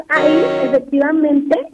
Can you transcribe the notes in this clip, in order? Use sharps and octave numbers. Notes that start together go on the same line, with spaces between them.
D#3 F#3 C#4 C#5 D#5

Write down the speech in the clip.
ahí efectivamente